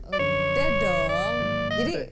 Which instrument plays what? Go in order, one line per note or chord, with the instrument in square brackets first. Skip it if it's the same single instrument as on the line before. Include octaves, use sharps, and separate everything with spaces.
[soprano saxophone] D5
[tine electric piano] F#2 D3 F3 [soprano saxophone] C#5
[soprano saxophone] D5
[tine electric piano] A1 G#2 D#3 F#3 A#3
[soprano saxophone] D#5